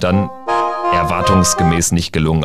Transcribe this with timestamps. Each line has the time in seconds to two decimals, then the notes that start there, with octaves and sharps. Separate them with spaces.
0.10 C4
0.47 F4 A#4 D#5 G#5
0.83 F4
1.21 C5 D#5
1.57 G4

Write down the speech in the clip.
dann erwartungsgemäß nicht gelungen.